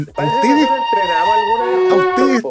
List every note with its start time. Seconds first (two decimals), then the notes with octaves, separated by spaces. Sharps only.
0.19 A#5
0.83 A#5
1.61 F#4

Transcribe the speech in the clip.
A ustedes. entrenamos alguna vez a ustedes